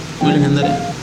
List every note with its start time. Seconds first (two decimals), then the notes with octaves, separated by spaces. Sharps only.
0.21 G2 D3 F3 G#3 G5
0.62 F5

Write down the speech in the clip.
Muy legendaria.